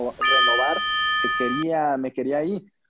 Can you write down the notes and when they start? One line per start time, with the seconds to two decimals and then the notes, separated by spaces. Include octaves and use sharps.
0.21 D#6 A6 D7 G7